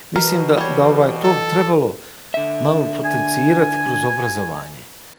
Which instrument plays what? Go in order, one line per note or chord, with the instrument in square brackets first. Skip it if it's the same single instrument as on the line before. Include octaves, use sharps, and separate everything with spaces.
[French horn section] B2 [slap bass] E3 [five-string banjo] A#4
[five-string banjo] G3 C#5
[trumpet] A4
[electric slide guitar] D3 E5
[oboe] G#5